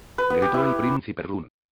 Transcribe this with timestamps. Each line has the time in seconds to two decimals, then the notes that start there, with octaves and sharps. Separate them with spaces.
0.18 B4
0.30 B3
0.42 G4
0.54 E4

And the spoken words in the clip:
Gritó el príncipe Run.